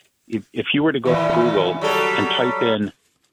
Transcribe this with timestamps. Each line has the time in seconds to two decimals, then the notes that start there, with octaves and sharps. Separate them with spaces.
1.05 D#2 A#2 E3
1.81 F#3 G3 A4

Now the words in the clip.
if, if you were to go to Google and type in